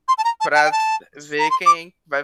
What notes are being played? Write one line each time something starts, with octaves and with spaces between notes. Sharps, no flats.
C6
A5
A#5
A5
A5
G5
A5
A#5
C6
D6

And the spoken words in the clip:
para ver quem vai